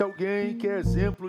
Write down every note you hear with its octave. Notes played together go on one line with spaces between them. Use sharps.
A6
A#3
G#1 A2 F3 A#4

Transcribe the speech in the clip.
em alguém que é exemplo